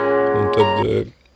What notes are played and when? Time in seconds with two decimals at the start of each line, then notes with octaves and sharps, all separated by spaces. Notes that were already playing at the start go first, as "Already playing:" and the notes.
Already playing: A#2 G#3 C#4 F#5
0.60 A#5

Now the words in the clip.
Un tad eh,